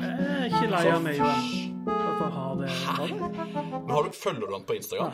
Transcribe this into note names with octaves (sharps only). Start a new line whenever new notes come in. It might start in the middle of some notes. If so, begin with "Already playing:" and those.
Already playing: F3 B3
F#3
E3 A4
C#3 B4
B3 A4
F#3
A3 G#4
F3
F3
C3
G#3 F4
E4
E3 D4
C4
A3 B3